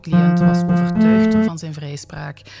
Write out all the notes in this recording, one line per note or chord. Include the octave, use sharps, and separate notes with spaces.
F3
F3
F3
A3